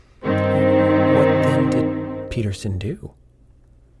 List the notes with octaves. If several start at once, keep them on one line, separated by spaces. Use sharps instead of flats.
G2 D#3 C4